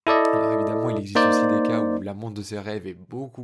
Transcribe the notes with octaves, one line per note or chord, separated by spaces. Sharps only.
E4 A4 D5 D#5
A#3 D#4 C5 D5